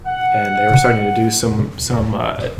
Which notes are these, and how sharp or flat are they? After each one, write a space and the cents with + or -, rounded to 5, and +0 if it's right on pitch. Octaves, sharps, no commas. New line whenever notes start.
F#5 +0